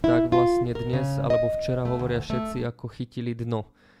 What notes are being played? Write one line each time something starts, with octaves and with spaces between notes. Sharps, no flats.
E4
F4
A#4
C#3
D#5
A3
D2
A3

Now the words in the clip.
tak vlastne dnes alebo včera hovoria všetci, ako chytili dno.